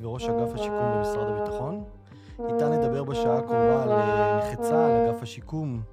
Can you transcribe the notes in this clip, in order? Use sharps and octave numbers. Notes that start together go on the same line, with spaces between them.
A#3
G#3
A#3
A#3
A#3
G#3
A#3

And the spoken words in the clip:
וראש אגף השיקום במשרד הביטחון. איתה נדבר בשעה הקרובה על אה, נכי צה"ל, אגף השיקום,